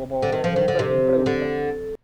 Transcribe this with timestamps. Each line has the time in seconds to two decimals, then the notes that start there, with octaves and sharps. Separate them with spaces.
0.22 D3
0.32 D#3
0.44 F3
0.56 D#3
0.68 D3
0.79 C3
1.26 D3